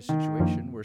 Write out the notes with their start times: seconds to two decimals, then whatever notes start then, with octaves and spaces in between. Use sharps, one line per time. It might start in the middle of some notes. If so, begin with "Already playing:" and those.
Already playing: B3
0.09 D#3
0.39 F#2 D3 F3 A#3